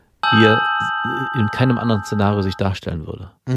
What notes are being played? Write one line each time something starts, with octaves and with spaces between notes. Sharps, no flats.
G#5 A5 D#6 E6 G6 F#7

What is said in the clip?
wie er in keinem anderen Szenario sich darstellen würde.